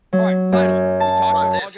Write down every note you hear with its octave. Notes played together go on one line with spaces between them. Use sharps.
F#3
F#2
A5